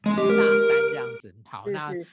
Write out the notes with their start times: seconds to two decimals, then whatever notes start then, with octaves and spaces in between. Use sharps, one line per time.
0.06 G#3
0.18 G4
0.30 A#4